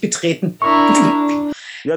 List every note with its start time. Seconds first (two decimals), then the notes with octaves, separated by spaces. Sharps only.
0.62 D4 E4 A#4 C#6
1.09 D4